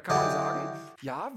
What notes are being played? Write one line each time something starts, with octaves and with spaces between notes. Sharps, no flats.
D3 F#3 E4 G4 D#5 G#5